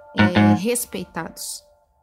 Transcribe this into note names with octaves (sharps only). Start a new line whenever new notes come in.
G#2
G#2